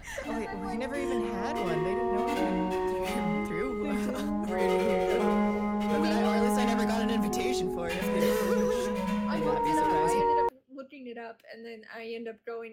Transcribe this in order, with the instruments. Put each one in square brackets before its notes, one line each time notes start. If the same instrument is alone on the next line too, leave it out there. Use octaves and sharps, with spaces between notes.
[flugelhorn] A#3 [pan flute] D4
[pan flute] F4
G#4
[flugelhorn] A#3 [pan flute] F#4
[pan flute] B3
D4
[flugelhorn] F#3 [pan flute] D#4
[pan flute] F#4
[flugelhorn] G#3 [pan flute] G#4
[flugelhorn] G#3
G#3
[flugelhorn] F#3 [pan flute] G#4
[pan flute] A#4
G#4
[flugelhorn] F#3 [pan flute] A#4
[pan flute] G#4
A#4
G#4
[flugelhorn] G#3 [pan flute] A#4
[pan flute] G#4
[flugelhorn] G#3
[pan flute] G#4
A#4
G#4
B3
[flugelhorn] F#4
G#4
[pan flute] F#3
[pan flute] G#3 [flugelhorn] B4
[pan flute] G#3
A#3
G#3
F#3
G#3
D#4
[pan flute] D4 [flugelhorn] A#4
[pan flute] D#4
G#4
F#4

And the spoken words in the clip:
Oh, wait, we like, never even had one. They didn't. No one even threw, threw a reunion here. No. Not that I, or at least I never got an invitation for it. If they did, I looked it up. I ended up looking it up, and then I ended up going.